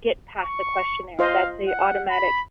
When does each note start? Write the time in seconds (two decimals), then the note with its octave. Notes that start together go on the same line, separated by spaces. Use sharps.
0.44 C#6
1.19 F4 C5 D#5 F5
1.67 F#5
2.10 B5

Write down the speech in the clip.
get past the questionnaire. That's a automatic.